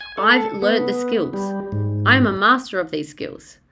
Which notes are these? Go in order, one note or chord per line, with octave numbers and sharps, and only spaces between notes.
G#5
A4
B3
G3
G#2